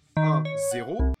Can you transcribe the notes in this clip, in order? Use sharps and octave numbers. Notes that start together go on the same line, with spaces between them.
D#3
C#5
F#5
C2